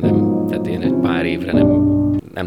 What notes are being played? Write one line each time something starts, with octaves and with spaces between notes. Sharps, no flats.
G#2 B2 F3 F#3 A#3 D#4
C3 F3 C#4 E4
B1 G2 D4 D5